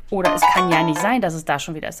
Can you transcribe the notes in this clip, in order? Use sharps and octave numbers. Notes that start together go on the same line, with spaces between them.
D4 F4 D#5
F#5 G#5 A#5 B5
B2 F#5 C#6
D4 E4 A4 A#4
F3 B3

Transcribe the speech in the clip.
Oder es kann ja nicht sein, dass es da schon wieder ist.